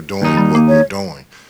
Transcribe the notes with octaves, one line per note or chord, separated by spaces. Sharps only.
D#2 D#4
G3
A#3
C#5